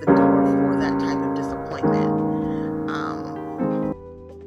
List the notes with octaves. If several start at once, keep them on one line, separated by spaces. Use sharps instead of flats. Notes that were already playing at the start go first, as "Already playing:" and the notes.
C#2 C#3 G3 A#3 C#4
D#2 D#3 G#3 C#4
D#3 G#3 C4